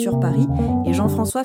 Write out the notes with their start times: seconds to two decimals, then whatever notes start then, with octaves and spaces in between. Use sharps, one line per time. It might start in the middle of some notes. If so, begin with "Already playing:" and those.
Already playing: A#3
0.12 C3
0.30 C#3
0.49 D#2
0.59 A#3
0.68 F#2 B3
0.86 F#2 C4
1.01 G#3
1.04 D3 G3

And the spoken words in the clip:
sur Paris et Jean-François